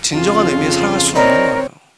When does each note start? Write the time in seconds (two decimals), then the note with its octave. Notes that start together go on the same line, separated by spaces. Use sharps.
0.13 F2 C#3 F4
1.15 C4 D#4 A#4 B4 C#5 D5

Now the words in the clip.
진정한 의미에 사랑할 수는 없는 거예요.